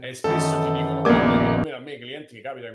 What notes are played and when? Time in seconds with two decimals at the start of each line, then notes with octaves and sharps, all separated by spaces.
0.24 F#2 D#3 E3 A4
1.05 A#1 D#2 A#3 B3 A#4 D5 D6